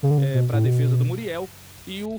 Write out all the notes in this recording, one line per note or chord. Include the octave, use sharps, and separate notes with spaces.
C#3
D3
C#3
B2
A2
B2